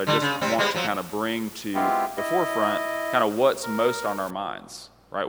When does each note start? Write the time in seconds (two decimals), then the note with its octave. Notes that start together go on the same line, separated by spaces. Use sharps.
0.07 D3 G3
0.21 C#3
0.41 C3 G3 C4
0.58 G3 G#3 B3
0.75 F3 F#3
1.75 G#3 B3 C4 E4 F4 G4
2.17 E4 D#5
3.62 A#4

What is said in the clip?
I just want to kind of bring to the forefront kind of what's most on our minds, right?